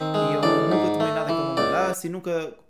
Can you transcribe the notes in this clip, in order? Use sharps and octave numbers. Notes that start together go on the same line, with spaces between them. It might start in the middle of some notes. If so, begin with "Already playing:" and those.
Already playing: D#3 C4
G#3
A1 D5
G#2
A3
E3
C#2 D5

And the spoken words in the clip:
e eu nunca tomei nada que ele não mandasse e nunca